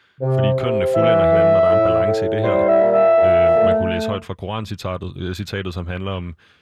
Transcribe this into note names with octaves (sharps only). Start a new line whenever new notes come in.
C3
C3
E3 E5
A3
A2
A2
G3 C5
E5
A#2
E5
A#2
A3